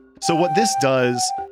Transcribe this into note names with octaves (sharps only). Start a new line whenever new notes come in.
G5
F#5
G5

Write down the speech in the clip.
So what this does